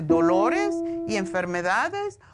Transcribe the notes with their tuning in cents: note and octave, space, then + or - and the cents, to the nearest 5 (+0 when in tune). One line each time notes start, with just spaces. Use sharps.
E4 +25